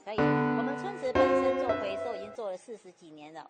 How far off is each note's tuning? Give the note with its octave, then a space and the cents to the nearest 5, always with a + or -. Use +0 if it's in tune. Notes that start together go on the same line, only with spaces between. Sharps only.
D3 +0 B3 +0
C4 +40 F#4 -40 C5 +15
B4 +0 E5 +0